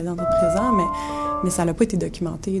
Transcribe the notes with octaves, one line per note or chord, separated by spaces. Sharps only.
E5
F5
C6
D4
D5
C#5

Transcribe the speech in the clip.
est dans notre présent, mais, mais ça n'a pas été documenté.